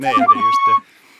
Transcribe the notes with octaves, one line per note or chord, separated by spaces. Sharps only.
G5
D6
F5
D6
C#6